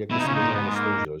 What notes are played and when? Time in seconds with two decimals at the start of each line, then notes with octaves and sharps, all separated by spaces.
0.11 B2 E4
0.19 D#4
0.25 C#3 C#4
0.35 A#2 D#4
0.54 G#2 B3
0.67 G#3
0.75 A#3